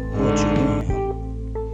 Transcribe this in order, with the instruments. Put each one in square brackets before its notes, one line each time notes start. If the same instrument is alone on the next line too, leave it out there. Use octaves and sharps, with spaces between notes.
[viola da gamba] G#2 D3